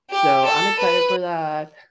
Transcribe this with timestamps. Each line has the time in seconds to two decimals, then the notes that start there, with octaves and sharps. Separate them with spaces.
0.10 G4
0.44 A4
0.79 B4